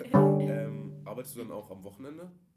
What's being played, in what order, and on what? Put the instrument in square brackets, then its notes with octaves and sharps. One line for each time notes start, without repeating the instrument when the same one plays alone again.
[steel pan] D3 G3 C#4